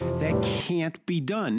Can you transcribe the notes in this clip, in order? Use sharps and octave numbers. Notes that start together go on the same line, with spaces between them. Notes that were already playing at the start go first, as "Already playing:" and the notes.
Already playing: F2 C3 E3
A2 G3 D4 F4 B4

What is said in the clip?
that can't be done.